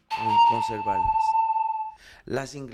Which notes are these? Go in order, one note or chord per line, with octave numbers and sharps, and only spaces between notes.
A5
A#5
A5